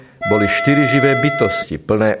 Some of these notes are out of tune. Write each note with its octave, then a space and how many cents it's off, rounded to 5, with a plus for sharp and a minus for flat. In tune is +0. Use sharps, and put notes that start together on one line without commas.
E5 +35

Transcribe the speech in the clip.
boli štyri živé bytosti, plné